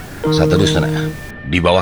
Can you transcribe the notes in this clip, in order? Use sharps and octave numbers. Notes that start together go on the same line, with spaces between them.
D#3 D#4 A#4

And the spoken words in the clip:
terus dibawa